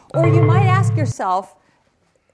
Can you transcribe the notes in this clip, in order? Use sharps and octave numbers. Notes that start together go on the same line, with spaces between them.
C#3
A2
B2
A2
F3